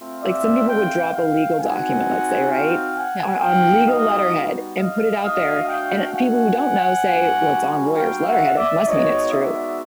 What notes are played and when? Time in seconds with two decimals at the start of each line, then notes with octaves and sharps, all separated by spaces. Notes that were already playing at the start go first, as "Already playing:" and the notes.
Already playing: A3 C4 F4
0.23 D5 E5
0.68 F5 G5
1.14 F5 G5
1.59 C4 D#4 F#4 F#5 G#5
2.50 F5 G5
2.96 F#5 G#5
3.41 G3 B3 D#4 F#4 F5 G5
3.86 D#5 F5
4.77 D#5 F5
5.23 A3 D4 F#4 D#5 F5
5.68 F5 G5
6.14 F#5 G#5
7.05 G3 A#3 D4 F#4
7.95 F5 G5
8.26 E5 F#5
8.56 D5 E5
8.87 G#3 B3 D#4 F#4 C#5 D#5
9.31 D5 E5